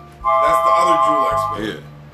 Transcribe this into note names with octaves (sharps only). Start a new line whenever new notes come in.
E5 G#5 C6 D6